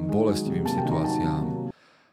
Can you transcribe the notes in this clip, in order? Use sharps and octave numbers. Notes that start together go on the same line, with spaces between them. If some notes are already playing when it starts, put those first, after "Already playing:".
Already playing: D#3
G#3
F#3
C3
A#3 A5
G5
D#3
A#5
F#3 A5
C3
A#3